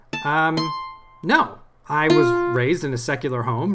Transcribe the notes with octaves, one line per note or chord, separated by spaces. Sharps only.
A5
C6
F4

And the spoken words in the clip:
Um, no. I was raised in a secular home.